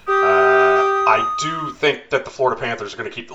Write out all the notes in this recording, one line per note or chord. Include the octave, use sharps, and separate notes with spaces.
G4 D#6